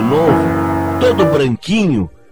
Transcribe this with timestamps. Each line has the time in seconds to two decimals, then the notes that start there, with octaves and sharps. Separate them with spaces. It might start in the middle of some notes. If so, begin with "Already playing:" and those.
Already playing: A1 A2 F#3
0.27 F#1 F#2 E3
1.19 E3 D5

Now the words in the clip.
novo, todo branquinho,